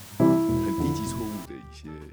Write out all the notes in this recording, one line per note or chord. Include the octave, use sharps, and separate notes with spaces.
C3 E3 G3 E4
E1
E2 D3 F3
F1